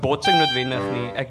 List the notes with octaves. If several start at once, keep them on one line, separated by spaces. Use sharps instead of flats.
G5
G2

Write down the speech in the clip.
botsing noodwendig nie. Ek